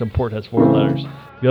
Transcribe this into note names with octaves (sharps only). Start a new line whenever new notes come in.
C#3 E3 A3 C4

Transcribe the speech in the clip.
and port has four letters. The